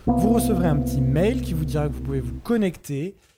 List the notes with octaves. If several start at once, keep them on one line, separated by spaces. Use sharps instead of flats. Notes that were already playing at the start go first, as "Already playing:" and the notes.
C2 A#3 B3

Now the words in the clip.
Vous recevrez un petit mail qui vous dira que vous pouvez vous connecter